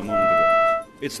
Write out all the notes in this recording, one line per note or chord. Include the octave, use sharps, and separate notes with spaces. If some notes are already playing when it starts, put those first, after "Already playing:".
E5